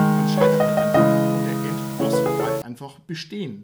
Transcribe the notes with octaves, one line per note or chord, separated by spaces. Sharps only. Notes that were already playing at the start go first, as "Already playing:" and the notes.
Already playing: D#3 G#3
C#5
B4
D#5
D#5
C#3 E3 G#3 D#5
C#3 E3 A3 C#5
B4
G#4
A4
C#5